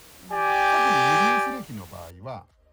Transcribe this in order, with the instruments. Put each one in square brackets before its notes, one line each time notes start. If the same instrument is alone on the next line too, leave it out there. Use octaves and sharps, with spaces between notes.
[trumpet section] G4 D5 G5 G#5